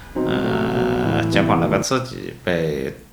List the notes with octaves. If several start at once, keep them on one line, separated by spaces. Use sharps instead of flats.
B2 F#3 C4 D#4
C3 F#3 A3
B2 F#3 B3
A2 E3 A3 E4
C3 E3 B3 E4
D#3 F#3 A3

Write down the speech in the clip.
呃，结果那个自己被